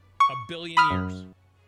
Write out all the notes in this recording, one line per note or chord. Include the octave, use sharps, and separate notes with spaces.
C#6
B5 D#6 F6
F#2